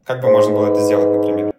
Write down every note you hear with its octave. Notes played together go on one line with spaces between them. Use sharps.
G#2 G#3 C5
B4